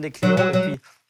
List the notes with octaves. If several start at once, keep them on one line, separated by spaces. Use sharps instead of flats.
F#3
F#3
F#3